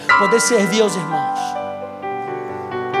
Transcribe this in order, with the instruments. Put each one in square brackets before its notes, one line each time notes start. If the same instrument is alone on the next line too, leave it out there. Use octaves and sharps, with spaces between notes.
[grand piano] B5 C6 D6 E6 F6 B6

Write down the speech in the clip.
poder servir aos irmãos.